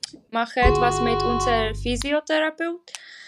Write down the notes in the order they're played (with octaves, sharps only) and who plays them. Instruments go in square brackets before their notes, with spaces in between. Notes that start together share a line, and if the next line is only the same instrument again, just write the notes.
[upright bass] G1 F4 [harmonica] F#4 [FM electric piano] G#4 C6